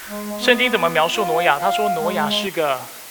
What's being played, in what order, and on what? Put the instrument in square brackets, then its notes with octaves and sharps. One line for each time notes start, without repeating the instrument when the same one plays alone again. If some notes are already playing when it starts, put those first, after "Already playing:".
[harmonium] G#3
B3
F4
F5
G#3